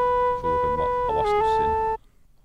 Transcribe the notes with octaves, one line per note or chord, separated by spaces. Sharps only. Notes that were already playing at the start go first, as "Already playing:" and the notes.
Already playing: B4
B4
B4
A4
G#4
A4